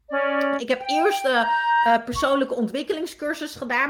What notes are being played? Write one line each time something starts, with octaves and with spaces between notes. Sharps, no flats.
C#4 D5
G5
A#5 G6
C#6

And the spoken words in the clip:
Ik heb eerst de uh, persoonlijke ontwikkelingscursus gedaan.